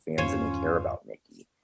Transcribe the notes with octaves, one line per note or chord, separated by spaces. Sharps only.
E2 G2 D#3 C#4 F4 C5 C#5 G#5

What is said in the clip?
Fans and they care about Nikki,